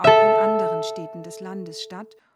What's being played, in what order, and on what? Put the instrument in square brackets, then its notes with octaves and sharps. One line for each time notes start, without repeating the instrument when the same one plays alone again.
[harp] A4 E5